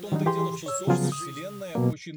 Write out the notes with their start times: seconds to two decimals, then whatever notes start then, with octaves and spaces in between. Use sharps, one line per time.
0.12 D#3 F#3 G3 D4 D#4
0.26 E3 G4 G#4 C6
0.66 C#5 E6
0.87 C#3 F3 F#3 B3 F4 G#4
1.12 D#6
1.75 B2 F#3 A#3